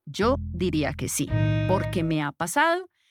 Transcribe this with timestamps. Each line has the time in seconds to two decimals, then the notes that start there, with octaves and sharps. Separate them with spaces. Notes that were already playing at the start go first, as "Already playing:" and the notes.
0.22 E1
1.29 B1 A2 D#3 D#4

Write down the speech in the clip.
Yo diría que sí. porque me ha pasado